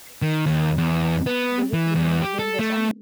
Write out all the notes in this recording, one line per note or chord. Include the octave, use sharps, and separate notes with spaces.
D#3
D#2
E2
B3
E3
E2
G4
A4
A3